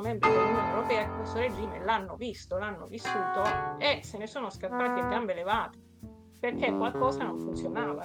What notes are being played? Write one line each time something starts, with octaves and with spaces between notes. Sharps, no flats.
F1 A4 D#6 C7 E7
C4 F#4 G#4 D5
D3 D4 G#4
B3
E1
G2
C#3
E2
D3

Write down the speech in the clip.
membri dell'Unione Europea che questo regime l'hanno visto, l'hanno vissuto e se ne sono scappati a gambe levate perché qualcosa non funzionava,